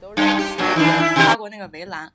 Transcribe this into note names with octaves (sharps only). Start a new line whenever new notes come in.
F#2
G4
G2 A#2 F#3
D#3 E3 D4
E4
B2 D#3 G4